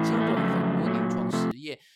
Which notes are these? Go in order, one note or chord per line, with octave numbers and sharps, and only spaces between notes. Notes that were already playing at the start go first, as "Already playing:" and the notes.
Already playing: A2 E3
A#3
A3
A#3
F2 C#3 F#3 A3
A#2 F#3
C3 F3 A3